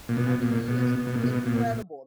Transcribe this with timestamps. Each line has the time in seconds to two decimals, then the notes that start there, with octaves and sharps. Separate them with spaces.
0.09 A#2
0.17 B2
0.42 A#2
0.68 B2
1.07 B2
1.15 A#2
1.23 B2
1.46 A#2